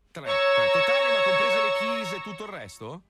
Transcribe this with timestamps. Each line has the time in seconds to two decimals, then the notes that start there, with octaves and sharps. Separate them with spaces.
0.25 C#5 A#5 C#6 E6